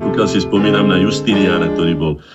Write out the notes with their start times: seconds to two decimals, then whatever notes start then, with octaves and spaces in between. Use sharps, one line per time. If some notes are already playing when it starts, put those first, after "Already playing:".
Already playing: C3 F3 A3
0.56 D3 G#3 C4
1.29 F3 G#3 D4